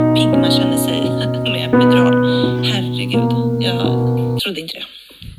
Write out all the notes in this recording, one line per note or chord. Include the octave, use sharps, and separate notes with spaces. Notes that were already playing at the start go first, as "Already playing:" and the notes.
Already playing: B2 D#4
B2 C#4
B2
B2 B3
B2
B2 A#3
B2